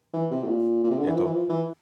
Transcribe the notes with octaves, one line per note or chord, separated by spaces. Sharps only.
E3
C3
A2
A#2
A#2
C3
D3
E3
F3
E3
F3
E3